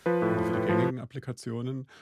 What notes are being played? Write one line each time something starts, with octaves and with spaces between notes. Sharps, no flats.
F3 B4
A2
F3
A2
F3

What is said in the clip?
oder für die gängigen Applikationen.